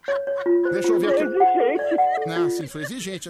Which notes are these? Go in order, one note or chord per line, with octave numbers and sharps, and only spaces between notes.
C#5
C#5
F4
C5
F4
G#4
C5
F#5
A4
D5
F#5
A4
F4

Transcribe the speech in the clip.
Deixa eu ver aqui. exigente. Ah, sim, sou exigente.